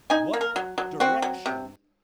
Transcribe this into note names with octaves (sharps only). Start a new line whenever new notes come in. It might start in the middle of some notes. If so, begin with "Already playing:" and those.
D#4 G#5
A#3
A#4
F#3
F#3
C4 F#4
F#3
C3